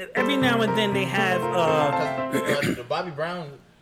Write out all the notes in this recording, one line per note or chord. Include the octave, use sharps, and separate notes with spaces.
G3 A4 C5
C3
C4 A#4
C3
A3 A4
C5
F4 A#4
A#4
C4 A4 C5
F5 A5
C4 F5 A5
E5 G5
C4 C5 E5
A4 C5